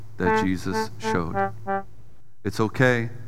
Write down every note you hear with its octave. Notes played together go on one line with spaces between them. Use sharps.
A3
A3
A3
G3
G3